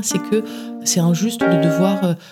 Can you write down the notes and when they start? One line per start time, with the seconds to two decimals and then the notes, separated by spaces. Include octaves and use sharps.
0.11 A#3 D4 D5
1.41 C#4 G4 A#4 D#5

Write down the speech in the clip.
c'est que c'est injuste de devoir